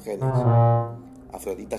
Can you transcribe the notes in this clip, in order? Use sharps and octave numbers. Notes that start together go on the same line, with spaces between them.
C3
B2
A#2